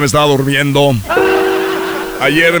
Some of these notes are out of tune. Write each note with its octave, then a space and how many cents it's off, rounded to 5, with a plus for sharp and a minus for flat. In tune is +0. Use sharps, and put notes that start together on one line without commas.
E4 +0 G4 -45 A#4 +35